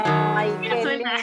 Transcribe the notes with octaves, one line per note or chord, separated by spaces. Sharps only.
D#3 F#3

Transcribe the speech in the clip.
Ay, qué suena.